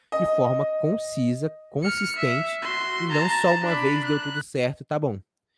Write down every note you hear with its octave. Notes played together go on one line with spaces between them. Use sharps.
D#5
F6 C#7
E5
F#4 C6
A5 A#5
D4 B5
F#6